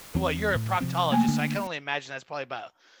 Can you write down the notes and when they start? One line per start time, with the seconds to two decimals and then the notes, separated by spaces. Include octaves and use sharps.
0.15 E2 E3 C4
0.55 A2
0.81 C3 F3 C4
1.11 A3 A#3 G#5
1.28 D3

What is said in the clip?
Well, you're a proctologist, so I can only imagine that's probably about